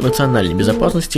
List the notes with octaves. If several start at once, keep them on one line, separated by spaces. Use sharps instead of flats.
A4
A#3